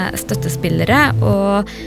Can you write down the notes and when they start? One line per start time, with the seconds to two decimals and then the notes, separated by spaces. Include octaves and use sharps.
0.29 C3
0.67 C3
0.77 G#2
0.86 F2
0.97 B2
1.06 A2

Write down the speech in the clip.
støttespillere, og